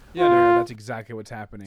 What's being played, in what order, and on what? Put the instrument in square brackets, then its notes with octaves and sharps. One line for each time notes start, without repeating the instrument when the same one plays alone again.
[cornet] F4